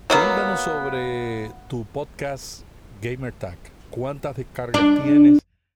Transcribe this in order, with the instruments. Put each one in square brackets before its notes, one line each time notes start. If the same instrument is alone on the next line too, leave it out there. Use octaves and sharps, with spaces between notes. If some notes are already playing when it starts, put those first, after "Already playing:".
[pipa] F#3 A#3 B3
[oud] D4